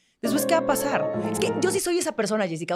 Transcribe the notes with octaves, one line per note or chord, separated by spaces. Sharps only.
B2 G#3 C#4 D5
C5
C#5
C5
A4
C#5
D#5
A4
A2 F3 G#3 A4
A4
G#4
A#4